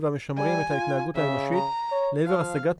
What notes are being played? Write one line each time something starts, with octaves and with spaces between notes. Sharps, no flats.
G3 G#5
F4
C#3 E5
A#5
C#5
F3 F5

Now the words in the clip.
והמשמרים את ההתנהגות האנושית לעבר השגת